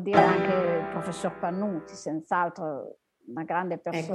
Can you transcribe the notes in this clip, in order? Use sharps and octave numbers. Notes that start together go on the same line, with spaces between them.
A#1 E3 G3 D5 E5 G5